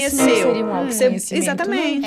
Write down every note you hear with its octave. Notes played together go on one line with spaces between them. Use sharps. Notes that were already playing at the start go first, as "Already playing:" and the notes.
C#3 C4 E4 A#4 D#5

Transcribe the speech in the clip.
Mas isso não seria um você- autoconhecimento, Exatamente.